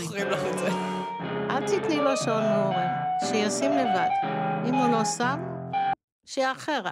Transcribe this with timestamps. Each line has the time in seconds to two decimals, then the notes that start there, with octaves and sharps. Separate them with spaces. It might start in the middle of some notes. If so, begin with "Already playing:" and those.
0.19 F#2 D3 F#3 C5
0.32 C#5
0.45 B4
0.57 C5
0.69 A#4
1.20 F2 C#3 F3 G#3
1.61 G#4
1.70 A4
1.83 A4
1.95 D5
2.08 D#5
2.21 E2 C#3
2.29 D#5
2.38 E5
2.71 F#5
3.22 B2 G3 A#3 D4
3.61 E5
3.72 F5
3.85 F#5
3.98 F#5
4.10 G5
4.22 C#3 E3 G#3 C#4
4.73 G#5
5.23 F2 C3
5.73 G5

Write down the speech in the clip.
זוכרים לך את זה. אל תתני לו שעון מעורר, שישים לבד. אם הוא לא שם, שיאחר,